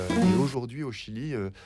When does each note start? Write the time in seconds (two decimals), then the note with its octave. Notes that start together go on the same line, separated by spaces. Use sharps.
0.10 E4
0.16 A#3
0.22 F#3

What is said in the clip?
et aujourd'hui, au Chili,